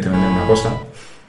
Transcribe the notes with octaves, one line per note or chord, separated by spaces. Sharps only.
F#1 A2 C#4 B5